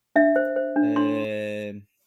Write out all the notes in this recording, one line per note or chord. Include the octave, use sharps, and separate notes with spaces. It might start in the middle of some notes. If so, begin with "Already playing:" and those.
D4 E5
C5
C5
D4
D4 C6